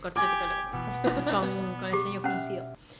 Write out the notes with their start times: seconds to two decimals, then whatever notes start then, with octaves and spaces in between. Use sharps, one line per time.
0.16 G4 G#5 D6 G#6 A#6
0.73 B2 B3
1.21 D5
1.93 G4 D6
2.24 C#4 E5 F#5 F6 F#6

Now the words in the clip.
corchete que con, con, con el ceño fruncido.